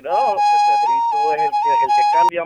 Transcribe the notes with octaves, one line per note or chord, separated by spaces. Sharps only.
G#5
G#5
A#5
G#5
G#5
G#5
A#5
G#5
A#5